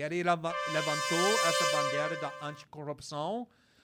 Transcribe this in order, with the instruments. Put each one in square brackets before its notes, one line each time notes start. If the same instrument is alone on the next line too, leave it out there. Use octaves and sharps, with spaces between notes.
[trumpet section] C5 D5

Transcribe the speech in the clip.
Ele leva- levantou essa bandeira da anticorrupção.